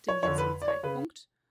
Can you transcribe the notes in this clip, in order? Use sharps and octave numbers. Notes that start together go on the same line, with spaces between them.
C#5
F2 D3 C#5
B4
D5
C#5
C#3 B4